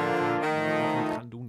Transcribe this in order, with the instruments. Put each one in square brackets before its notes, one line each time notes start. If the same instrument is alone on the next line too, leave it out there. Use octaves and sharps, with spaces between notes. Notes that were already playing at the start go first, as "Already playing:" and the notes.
Already playing: [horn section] D3 [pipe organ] F3 A#3 D4 F4
[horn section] D#3 [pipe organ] F3 A3 D#4